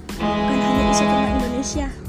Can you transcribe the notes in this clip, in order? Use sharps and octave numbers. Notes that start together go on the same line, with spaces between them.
E3 G#3